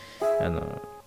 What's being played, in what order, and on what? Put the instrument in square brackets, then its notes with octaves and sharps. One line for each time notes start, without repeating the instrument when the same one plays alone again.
[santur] G#4 [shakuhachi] E5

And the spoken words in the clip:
あの